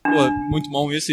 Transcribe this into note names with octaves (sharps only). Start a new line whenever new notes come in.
D4